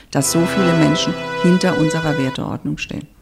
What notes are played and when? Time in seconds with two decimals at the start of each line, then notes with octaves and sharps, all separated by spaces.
0.15 E2 C3 B4 E5
0.96 B4